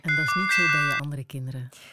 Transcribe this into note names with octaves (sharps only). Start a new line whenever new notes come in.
F#6 C7
D6
G6 B6 E7
F#6